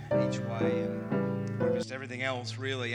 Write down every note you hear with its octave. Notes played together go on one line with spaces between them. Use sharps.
C3 D#3 G3 D5
A2 E3 G3
C#3 E3 G3
A2 F3 B4